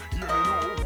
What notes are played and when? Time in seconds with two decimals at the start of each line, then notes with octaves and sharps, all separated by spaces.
0.22 F5
0.28 A#4 C5 D#5